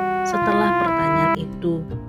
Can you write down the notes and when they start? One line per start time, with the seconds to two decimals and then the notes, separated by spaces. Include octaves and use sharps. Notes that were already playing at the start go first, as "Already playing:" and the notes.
Already playing: F#4
0.33 F4
0.87 E4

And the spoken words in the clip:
setelah pertanyaan itu